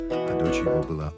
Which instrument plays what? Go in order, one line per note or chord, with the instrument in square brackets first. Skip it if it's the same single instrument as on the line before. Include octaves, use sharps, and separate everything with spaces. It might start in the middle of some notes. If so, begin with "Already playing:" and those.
Already playing: [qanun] E4 B4
[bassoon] B2 [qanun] E3 B3 F#4
[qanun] B3 D4 A4 C#5
[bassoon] B2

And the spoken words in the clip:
А дочь его была